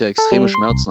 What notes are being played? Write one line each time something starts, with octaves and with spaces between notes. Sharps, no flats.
A4
G3
C6
C2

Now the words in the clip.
ja extreme Schmerzen.